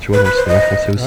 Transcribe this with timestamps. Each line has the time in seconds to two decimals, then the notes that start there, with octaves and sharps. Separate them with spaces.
0.13 B4
0.25 B4
0.36 C5
0.48 D#5